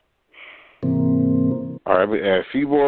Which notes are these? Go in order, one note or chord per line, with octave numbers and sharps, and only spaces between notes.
G#2 C3 E3 A#3 C4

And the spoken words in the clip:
All right, I'm add a few more.